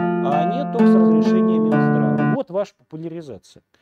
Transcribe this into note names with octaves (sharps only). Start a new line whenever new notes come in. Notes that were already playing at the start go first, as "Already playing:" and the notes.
Already playing: F3 A3
F3
A3
A3
D3
D3